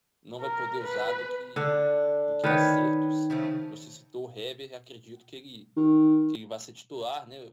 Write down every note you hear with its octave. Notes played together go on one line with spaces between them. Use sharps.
A#4
B4
D3 D4
D#3 B4 C#5
C#3 F3 A3
D#3